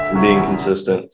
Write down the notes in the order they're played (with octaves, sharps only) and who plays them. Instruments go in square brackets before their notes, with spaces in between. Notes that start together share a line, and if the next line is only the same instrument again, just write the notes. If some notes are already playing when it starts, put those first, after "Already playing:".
Already playing: [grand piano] D2 E5
C#3 F#3 C#4
E2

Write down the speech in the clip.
being consistent.